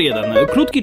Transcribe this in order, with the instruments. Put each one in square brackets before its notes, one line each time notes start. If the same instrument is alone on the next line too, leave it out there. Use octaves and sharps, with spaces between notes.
[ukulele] D#4 A#4 E5
D#5
C#5
B4 D#5